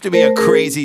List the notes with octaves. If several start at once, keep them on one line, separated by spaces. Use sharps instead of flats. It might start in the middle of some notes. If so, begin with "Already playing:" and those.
A3 A#4 C5
C#4 G#4 A#4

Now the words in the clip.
to be a crazy,